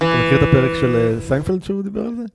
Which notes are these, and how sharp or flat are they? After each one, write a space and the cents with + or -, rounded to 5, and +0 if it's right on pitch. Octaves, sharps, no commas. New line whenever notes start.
E3 +5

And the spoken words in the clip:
אתה מכיר את הפרק של אה, סיינפלד שהוא דיבר על זה?